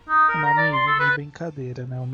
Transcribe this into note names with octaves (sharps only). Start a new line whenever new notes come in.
D#4
A#4
A#5
D5
C6
A4
B4